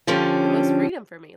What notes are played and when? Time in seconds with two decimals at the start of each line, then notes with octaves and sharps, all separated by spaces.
0.07 D3 F3 C#4 G4